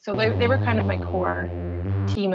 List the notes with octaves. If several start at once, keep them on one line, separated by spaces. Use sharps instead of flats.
B2
G#2
F#2
G2
G#2
G2
G2
F#2
F2
G2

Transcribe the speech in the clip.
So they, they were kind of my core team